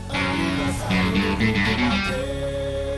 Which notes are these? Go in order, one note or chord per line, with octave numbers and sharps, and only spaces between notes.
F#2
F#2
G2
A2
G2
A2
B2
G3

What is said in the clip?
Aniversário do Grupo Mateus.